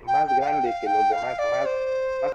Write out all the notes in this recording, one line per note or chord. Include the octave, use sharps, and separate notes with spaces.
G5
G5
F5
G5
F5
G5
F5
D5
C5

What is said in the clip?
más grande que los demás, más, más